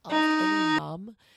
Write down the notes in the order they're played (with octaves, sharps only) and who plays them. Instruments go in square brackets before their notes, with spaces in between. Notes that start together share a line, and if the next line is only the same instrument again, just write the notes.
[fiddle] D#4